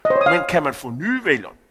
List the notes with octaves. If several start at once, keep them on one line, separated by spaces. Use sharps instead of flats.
D#5
C5
C#5
D#6
F5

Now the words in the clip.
men kan man få nye vælgere?